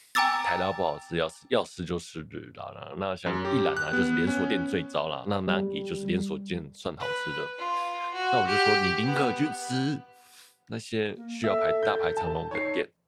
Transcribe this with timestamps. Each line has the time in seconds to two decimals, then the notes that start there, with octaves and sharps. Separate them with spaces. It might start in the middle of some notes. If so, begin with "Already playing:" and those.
0.15 G5 G#5 A#5 D6 E6 A6
3.26 F#2
3.45 G4
3.77 F#6
3.93 B3
4.27 C#4
5.48 G3
6.99 B4
7.58 F4
8.14 F#4
8.47 G4
9.06 B3
11.16 A#3
11.44 A4 E5
11.83 G6
12.17 A5
12.51 D#4 C#5 C7